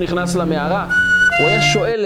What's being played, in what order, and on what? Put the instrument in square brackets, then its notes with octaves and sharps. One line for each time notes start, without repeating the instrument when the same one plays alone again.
[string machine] C#3 F3
[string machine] F#2 [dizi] F#6
[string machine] D3 F4 G#6 [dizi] F5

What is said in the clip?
נכנס למערה, הוא היה שואל